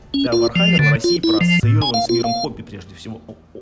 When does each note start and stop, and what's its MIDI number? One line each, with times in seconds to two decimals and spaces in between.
0.14 0.26 61
0.32 0.47 65
0.56 0.78 53
0.79 0.96 50
1.04 1.16 65
1.24 1.38 64
1.41 1.59 53
1.63 1.81 45
1.82 1.90 80
1.94 2.05 77
2.09 2.22 65
2.24 2.44 77